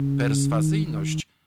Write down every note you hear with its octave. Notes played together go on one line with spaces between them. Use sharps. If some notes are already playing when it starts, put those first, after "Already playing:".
Already playing: C#3
D#3
D#3